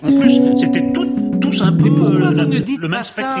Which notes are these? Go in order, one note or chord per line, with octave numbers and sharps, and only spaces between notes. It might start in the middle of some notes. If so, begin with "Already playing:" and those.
C#4
B3
G#3
F#3
E3
D3